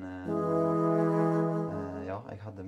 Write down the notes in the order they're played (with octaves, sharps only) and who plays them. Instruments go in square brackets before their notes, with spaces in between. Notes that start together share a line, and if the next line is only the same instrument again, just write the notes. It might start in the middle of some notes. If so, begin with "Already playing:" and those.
[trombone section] E3 [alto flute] G#3